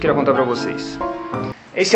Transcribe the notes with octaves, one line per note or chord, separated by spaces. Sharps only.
A2 D3 F3 G3 G#3 A#3
F#5 G#5 F6 G6
C#3 E4 A4
E4 F4 C#5 A#5 C6
D#1 G#2 C3 D6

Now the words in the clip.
que eu queria contar para vocês. Esse